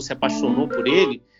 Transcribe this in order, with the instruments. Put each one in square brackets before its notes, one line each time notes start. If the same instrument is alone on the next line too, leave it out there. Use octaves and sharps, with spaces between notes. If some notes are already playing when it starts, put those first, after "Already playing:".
[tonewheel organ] A3 D4
[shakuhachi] B3
[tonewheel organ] A#4 [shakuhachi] C5
[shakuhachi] G#4 [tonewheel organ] B5 C#6